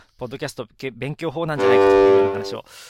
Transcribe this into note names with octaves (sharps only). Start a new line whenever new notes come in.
G2